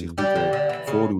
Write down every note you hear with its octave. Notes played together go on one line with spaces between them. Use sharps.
G3 G4
D3
D3
E3
C#3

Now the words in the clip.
zich moeten voordoen